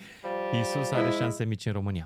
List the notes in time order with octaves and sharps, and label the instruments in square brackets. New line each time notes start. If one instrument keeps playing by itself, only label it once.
[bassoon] F3 [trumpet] G3
[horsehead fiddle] G#3 E4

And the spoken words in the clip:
Iisus are șanse mici în România.